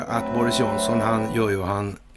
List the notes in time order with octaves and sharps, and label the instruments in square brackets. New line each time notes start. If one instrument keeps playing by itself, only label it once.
[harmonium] D2 F#3 C4 B4 E5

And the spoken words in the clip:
att Boris Johnson, han gör ju vad han